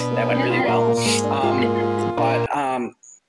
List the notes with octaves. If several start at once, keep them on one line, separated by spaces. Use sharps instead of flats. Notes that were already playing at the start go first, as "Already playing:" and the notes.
Already playing: B2 D4
A#3
D4
F4
A#2 A#3
A#3
A#2
G#2 A#3
D4
G#2 F4
A#3
F4
F4
A#2 D4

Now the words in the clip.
That went really well. Um, but um,